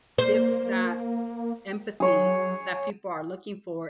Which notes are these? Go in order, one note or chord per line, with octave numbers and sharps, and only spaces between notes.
A#3 C5
F#3 G#4 C#5